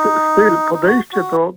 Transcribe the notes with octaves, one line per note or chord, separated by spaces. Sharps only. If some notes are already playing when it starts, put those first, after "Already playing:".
Already playing: D#4
D#4
F#4
F#4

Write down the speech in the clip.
styl, podejście do,